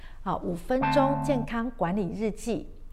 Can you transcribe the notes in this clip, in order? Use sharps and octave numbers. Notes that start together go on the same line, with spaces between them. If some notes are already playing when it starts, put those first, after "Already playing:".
D2 C4 A5